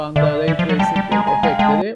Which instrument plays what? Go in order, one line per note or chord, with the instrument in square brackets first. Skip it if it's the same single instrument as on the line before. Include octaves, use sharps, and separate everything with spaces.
[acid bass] D3 [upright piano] D5 E5
[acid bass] E3
F3
F#3
[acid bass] G3 [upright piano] G5 A5
[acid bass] G3
[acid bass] G#3 [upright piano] G#5 A#5
[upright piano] G#5 A#5
[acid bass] G#3 [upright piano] F5 G5
[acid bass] G#3 [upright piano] G5 A5